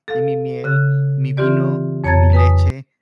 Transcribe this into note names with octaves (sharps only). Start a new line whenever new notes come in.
A4 F5
C#3 F#6
E3 C4 F4 G4 D5
F2 C#5 A5 A#5 G#6 A6
B4 G#5 D#6